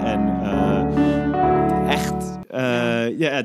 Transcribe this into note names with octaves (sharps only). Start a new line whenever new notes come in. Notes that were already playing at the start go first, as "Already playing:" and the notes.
Already playing: C#2 C#3 F#3
D2 D3 F#3 C#4
D4
F#4
D2 D3 F#3 E4